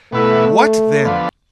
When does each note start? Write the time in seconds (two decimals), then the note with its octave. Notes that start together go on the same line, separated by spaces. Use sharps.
0.13 B2 A3 B3 E4
1.05 D3 F3 B3